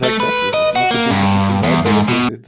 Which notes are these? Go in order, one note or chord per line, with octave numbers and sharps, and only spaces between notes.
A3
B4
D#5
F#4
A#3
G2
E2
G#2
B2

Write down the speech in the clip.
halt gesagt. Das ist, wofür bilde ich dich denn weiter, wenn du, du